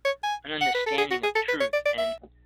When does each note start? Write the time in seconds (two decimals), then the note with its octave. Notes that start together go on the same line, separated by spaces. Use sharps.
0.05 C#5
0.23 G#5
0.61 F#5
0.74 B4
0.86 A4
0.98 G#4
1.11 F#4
1.23 G#4
1.35 A4
1.48 B4
1.60 C#5
1.73 D5
1.85 D5
1.98 E5